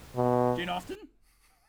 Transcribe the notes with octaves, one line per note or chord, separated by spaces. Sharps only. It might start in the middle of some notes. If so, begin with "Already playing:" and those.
B2